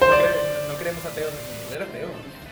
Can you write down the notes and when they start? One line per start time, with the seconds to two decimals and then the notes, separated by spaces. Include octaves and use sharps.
0.01 C5
0.12 D5